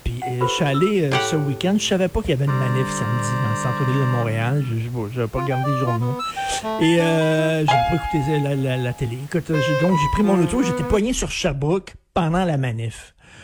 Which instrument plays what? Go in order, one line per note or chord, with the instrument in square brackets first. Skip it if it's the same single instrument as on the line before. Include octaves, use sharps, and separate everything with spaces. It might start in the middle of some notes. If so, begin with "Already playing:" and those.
[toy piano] F#5
F4 G4 A4 B4 C5 B5
E4
E6
[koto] A2 G4 F#5
[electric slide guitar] D3 G3 [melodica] C5 D5 A#5
[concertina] F4
G5
D5
F4
B3
E6
G5
A3
A5
D4
B5
E4
[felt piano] F5 G#5
[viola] C5
B5
F3
B3